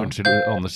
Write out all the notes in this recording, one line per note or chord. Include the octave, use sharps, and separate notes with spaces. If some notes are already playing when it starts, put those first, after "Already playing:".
C5 F5 G6